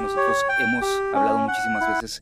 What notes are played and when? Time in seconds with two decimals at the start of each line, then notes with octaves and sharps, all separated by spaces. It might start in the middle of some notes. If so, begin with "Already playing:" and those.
Already playing: G4
0.17 C#5
0.49 G5
0.82 G4
1.15 C#4
1.48 F#5
1.81 E4